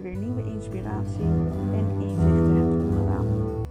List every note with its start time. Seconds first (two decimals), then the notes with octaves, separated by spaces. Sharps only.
0.19 A2
0.85 G2
1.17 E2
1.50 G2
2.15 E2
2.81 G2
3.13 A2